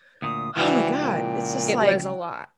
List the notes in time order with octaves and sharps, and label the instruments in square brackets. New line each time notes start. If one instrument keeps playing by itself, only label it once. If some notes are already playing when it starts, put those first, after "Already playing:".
[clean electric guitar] D2 A#2 [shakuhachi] D#6
[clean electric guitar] C#2 F3 [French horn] E3 [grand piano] E4 F#4 D5 [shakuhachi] G5
[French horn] A#2